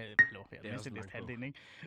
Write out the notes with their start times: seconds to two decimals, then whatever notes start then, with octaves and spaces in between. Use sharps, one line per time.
0.19 A#6